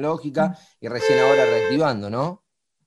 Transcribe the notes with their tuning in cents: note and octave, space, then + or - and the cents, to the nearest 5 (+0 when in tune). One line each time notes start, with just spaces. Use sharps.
A4 +0 C5 +5